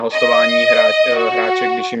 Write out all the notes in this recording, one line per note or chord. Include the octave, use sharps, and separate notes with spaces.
D#5
F#4